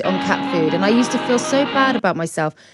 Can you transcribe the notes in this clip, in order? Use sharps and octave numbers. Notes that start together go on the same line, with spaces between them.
A#2 G3 C#4 D#5
C#5
C#5
C5
G#4
G4
C3 F3 A#3 D#4 F4
G4
G#4
G#4
C5
D#5
G#4
A#4
A#2 F3 G#3 C#4 G#4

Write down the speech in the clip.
it on cat food. And I used to feel so bad about myself,